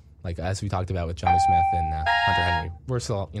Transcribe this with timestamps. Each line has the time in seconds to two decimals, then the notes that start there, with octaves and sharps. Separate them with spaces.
1.27 G5
2.07 F5 G#5 A#5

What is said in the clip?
Like as we talked about with Jonnu Smith and uh, Hunter Henry, we're still you